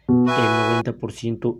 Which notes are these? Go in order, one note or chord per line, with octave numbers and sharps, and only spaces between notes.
B2
F#4 B4 E5 G#5